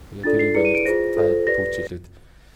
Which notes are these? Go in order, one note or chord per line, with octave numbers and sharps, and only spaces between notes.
D4 F4 A4 D5 A6
C7
E4 G#4 B4 D5 C#7
D#7
D7
F4 G#4 C5 A#6
F4 A4 C5
G4 B4 D5 A#6